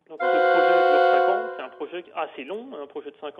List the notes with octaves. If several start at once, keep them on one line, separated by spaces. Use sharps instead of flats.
F#4 B4 C5 F5